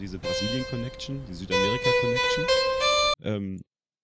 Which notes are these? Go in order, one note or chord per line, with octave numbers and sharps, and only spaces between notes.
C5
B4
B4
B4
C5
D5